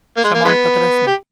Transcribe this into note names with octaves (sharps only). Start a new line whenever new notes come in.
A#3
G#3
A#3
E3 G#3 B3
G4